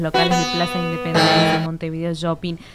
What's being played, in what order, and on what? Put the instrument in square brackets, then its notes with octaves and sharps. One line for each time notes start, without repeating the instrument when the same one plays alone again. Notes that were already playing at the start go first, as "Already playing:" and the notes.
[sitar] F#4 B4
B3
G#2 D#3 E3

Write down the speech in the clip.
locales de Plaza Independencia, Montevideo Shopping,